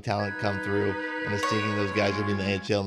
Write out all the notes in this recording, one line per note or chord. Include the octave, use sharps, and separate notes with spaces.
D#4 B4 G#6
C#5
G#3 F4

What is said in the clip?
talent come through and just thinking those guys are gonna be in the NHL in